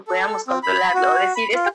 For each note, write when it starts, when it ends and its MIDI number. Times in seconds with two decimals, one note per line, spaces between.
0.08 0.41 69
0.48 0.59 60
0.63 0.93 83
0.94 1.33 66
1.36 1.47 83
1.54 1.68 65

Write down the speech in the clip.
pudiéramos controlarlo, decir, esto